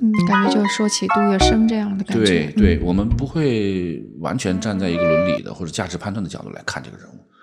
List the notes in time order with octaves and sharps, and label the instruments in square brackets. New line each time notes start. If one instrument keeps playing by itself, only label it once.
[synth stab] F3 C6
A#5 B5 D#6 F#6 G#6
C#4 F#4 A#4
B5 A#6 C7
F5 A5 C#6 E6
B1 D#4 F#4 F#5 D7
[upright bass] E2
D#2
F#2
A#2
[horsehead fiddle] A3
D5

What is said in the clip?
嗯，感觉就说起杜月笙这样的感觉。对，对我们不会完全站在一个伦理的或者价值判断的角度来看这个人物，